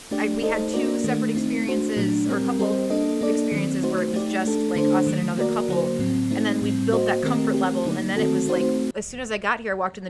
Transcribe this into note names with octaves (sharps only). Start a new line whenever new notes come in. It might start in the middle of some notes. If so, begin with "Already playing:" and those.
A3 D4 G4 D5
A3 D#4 A4 C5 D#5
A#3 D4 F#4 A#4 D5
D#3 A3 D4
A3 C4 D#4
A3 D4 F#4 C5
A#2 F#3 A3 D4
G3 C4 G4 A#4
G3 C4 G4 C5 D#5
A#3 D4 A4 D#5
A#3 D4 A4 D5
D#3 F#3 C4
A3 D#4 F#4 C5
A3 D#4 G4 D5
A3 D4 A4
D3 A3 D4 A4 C5
D#3 F#3 A3
A#3 F#4 A#4 D5
D3 F#3 A#3 F#4 C5
A2 F#3 C4
A3 C4 D#4
A2 G3 C4
A#3 F#4 C5 D#5
D#3 A3 C4 G4 A#4
A3 C4 G4
D3 F#3 A#3 D#4
D#3 A3 C4 F#4 A4
A3 C4 D#4 F#4 C5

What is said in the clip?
I, we had two separate experiences, or a couple experiences where it was just like us and another couple, and then we built that comfort level. And then it was like, as soon as I got here, I walked in the